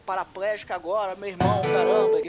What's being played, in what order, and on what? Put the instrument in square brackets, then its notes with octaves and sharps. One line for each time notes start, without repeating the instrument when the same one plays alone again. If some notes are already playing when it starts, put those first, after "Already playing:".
[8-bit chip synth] G#2 B2 F3 [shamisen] F#4
[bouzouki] E3 G3 B3 [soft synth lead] A4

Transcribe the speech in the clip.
paraplégico agora, meu irmão, caramba. Ele